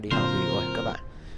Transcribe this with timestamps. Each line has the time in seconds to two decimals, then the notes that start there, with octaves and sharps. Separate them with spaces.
0.11 A#2 D3 F#3 C4 F4 A#4 C5